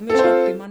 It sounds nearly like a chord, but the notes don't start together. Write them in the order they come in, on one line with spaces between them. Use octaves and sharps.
A4 C4 C5 F4